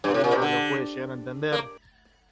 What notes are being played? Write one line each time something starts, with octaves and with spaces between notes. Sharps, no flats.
G2
A2
A#2
C3
D3
A#3